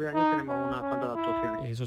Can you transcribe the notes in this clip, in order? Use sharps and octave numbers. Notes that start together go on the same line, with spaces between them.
D#4
C#4
C#4
E4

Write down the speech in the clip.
de año tenemos unas cuantas actuaciones. Eso